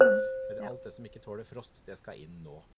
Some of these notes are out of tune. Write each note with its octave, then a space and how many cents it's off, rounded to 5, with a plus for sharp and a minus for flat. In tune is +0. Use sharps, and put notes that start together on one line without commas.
C5 +5